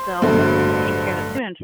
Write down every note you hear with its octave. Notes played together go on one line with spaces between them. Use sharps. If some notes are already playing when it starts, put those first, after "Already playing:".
Already playing: C5
A1 G2 D3 F#3 A3